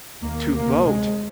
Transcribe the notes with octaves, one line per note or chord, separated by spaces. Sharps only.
D#2 A#3
D2 C3 A#3
F2 C3 G#3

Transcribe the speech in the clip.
to vote